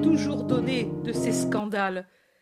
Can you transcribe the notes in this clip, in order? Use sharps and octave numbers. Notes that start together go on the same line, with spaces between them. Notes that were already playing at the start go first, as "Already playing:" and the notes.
Already playing: G2 D3 G#3 D4 G#4
D#2 D3 F3
C3 F3 C4 D#4 A#4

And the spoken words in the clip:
toujours donné de ces scandales.